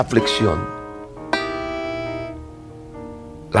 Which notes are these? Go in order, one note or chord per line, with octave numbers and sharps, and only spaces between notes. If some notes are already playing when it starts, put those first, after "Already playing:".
G#2 D#4 G#4 C#5 B5
B3 E4 G4